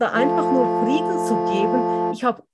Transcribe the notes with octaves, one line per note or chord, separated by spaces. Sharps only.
F3 A3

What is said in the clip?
da einfach nur Frieden zu geben, ich habe